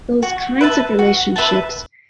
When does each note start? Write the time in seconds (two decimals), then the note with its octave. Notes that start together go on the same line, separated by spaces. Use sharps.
0.23 F#4
0.61 B4 E5 A5
0.99 F#4
1.36 B4 E5 A5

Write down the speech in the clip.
those kinds of relationships